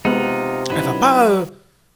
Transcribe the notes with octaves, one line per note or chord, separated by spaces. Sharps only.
C3 G#3 B3 D#4 F4 F#5
F#3 C#4 D#4 E4 B4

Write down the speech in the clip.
Mm. Elle va pas. Euh,